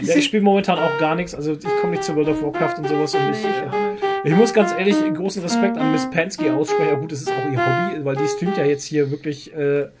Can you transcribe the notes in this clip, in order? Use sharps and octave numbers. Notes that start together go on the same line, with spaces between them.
A#4
G#4
G4
D#4
F4
G4
G4
G4
G#4
G4
G4
F4
D#4
A#3
C4
D#4
G#4
G4
F4
G#4
G4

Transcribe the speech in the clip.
Ja, ich spiele momentan auch gar nichts. Also ich komme nicht zu World of Warcraft und sowas. Und Nee, ich, ich äh, ich muss ganz ehrlich großen Respekt an Miss Pansky aussprechen. Aber gut, das ist auch ihr Hobby, weil die streamt ja jetzt hier wirklich äh,